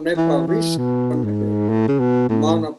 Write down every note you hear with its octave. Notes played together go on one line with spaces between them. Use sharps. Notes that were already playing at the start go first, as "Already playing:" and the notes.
E3
E3
B2
G#2
A2
C#3
B2
A2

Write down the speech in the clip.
nepavisam nepietiek. Mana